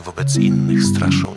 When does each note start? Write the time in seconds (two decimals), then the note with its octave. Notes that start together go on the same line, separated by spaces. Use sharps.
0.19 C#3
0.34 G3 B3 E4
0.51 C#3
0.68 G3 B3 E4
0.85 G2
1.01 D3 F#3 C#4